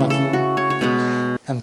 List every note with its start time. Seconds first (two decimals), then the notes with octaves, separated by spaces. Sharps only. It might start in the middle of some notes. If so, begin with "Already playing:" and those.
Already playing: C#3 E3 A3 B4
0.10 A4
0.33 F#4
0.57 C#5
0.70 C#5
0.81 B2 G#3 B3 B4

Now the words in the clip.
aki nem